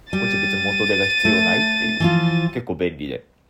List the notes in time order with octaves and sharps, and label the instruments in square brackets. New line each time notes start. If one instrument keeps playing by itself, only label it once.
[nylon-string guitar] G3 [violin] A6 D#7
[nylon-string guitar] A3
E3 F3 F4